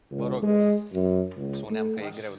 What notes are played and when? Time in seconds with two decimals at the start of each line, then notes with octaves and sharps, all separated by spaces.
0.11 C#2
0.43 G#3
0.93 F#2
1.36 C#2
1.70 A3